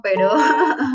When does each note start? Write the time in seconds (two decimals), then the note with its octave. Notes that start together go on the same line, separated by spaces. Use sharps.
0.16 A4 A#5
0.39 A4 A#5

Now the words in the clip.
Pero